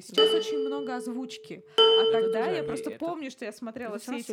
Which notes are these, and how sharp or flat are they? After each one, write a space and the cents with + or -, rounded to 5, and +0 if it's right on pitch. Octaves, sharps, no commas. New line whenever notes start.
A4 -15
A4 +30